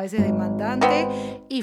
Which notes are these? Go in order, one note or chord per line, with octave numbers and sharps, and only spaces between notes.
G#1
D#3 B3 C4